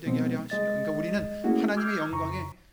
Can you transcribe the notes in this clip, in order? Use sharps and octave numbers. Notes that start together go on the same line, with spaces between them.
B2 F3 G#3 B3 C4
G#3 D#5 A6
A3 A#3 C#4 E4 F#4 G#4
D6 E6 F6 G6 G#6
F2 C#3 A#5 C#6